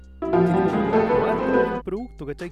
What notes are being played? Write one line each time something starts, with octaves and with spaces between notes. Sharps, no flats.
E4
F3 F4
G3 G4
G#3 G#4
A3 A4
B3 B4
C4 C5
B3 B4